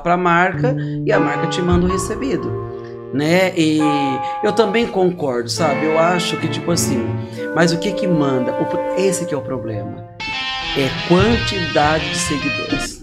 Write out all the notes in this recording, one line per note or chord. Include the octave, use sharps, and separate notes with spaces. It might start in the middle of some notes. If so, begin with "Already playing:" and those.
D3
D4 G#4 B4
A#2 F4 G4 C#6
C5 G#5 D6
A2 D#3 C4 A4
A#2 D3 E4
F#2 A#2 A3
D4 B4
C5
F3 F4
A4
C4
E3
E2
G#3
D#4
F2
F3
C5
D#5
F4